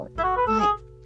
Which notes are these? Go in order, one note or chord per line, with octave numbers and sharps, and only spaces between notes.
E4
F#4
B4
A4
G#4